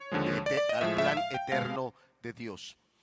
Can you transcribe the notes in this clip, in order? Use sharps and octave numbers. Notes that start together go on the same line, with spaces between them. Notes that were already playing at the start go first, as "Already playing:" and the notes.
Already playing: C#5
D#2 D3 F3 G#3
D5
D5
D#5
A2 F3 G#3 E5
E5
F5
G5
B2 G#3 F5